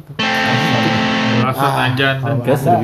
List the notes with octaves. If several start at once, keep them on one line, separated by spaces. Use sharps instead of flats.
A3 C4